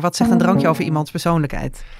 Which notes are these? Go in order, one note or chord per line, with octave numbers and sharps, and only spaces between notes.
A#3
C#3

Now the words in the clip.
Wat zegt een drankje over iemands persoonlijkheid?